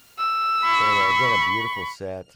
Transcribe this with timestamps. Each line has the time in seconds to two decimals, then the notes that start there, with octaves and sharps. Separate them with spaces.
0.18 E6
0.65 B5 C#6